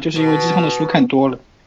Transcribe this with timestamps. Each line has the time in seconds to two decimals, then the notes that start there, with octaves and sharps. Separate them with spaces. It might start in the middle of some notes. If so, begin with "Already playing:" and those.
0.16 B2